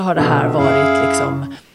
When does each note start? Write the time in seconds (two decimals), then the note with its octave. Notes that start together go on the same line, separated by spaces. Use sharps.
0.17 A#1 B2 D3
0.58 F#2 E4 G#4 F5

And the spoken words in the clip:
har det här varit liksom